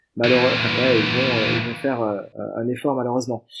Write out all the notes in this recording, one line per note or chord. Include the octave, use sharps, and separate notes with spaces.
A#2 E3